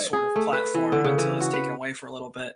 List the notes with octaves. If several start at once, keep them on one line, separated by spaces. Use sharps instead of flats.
G#4
A3
B4
E3
D3
C#3
E3
F#4
B4